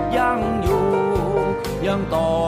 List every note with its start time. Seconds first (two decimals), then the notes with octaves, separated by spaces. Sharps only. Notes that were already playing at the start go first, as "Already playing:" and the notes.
Already playing: G2 D4 D#4 F4
0.13 F4
0.42 G4
0.70 A4
0.93 A#4
1.36 A#4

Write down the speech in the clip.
ยังอยู่ยังต่อ